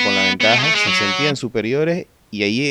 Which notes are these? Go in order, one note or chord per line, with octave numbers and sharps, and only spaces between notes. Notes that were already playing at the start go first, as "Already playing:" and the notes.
Already playing: B3
B3
A3
G#3
A3
G#3
F#3